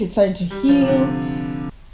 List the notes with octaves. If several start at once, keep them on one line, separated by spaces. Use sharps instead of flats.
G3
F3
C3
D3